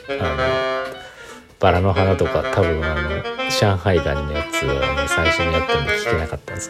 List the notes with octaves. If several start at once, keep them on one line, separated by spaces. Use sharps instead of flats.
C#3
C3
C3
A#2
C#3
C#3
C3
C3
E3
F3
F3
G3
A#3
C4
C#4
C#4
E4
E4
C#4
C4
C#4
F4
E4
C4
C4
A#3
G#3
A#2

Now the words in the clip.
あのバラの花とか多分あの上海ガニのやつはね最初にやったんで聞けなかったんです。